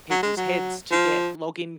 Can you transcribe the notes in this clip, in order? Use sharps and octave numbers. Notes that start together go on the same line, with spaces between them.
F#3
G#3
F#3
F3